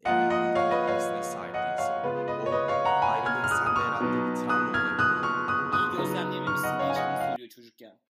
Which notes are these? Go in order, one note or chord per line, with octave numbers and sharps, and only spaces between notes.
F3 A#3 F4 D#5 F#5
D#5 F#5
C#5 F5
B4 D#5
C#5 F5
D#5 F#5
C#5 F5
C#3 G#3 B3 F4 B4
B4 D#5
C#5
B4 D#5
C#5 F5
F#5 A#5
G#5 B5
F6 G#6
F6
D#6 F#6
D#6
C#6 F6
B2 F#3 B3 D#4
D#6 F#6
F6 G#6
D#6 F#6
C#6 F6
D#6 F#6
D#6 F#6
C#3 F#3 B3 D#4
C#6 F6
D#5 F#5
C#5 F5
G#5
D#5 F#5
F5